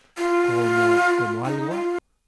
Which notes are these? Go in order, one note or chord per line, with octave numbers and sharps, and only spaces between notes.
F4
D#4
F4